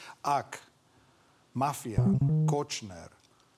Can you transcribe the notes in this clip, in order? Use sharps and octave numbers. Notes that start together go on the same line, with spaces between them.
B2
G3
C3
C#3
D#3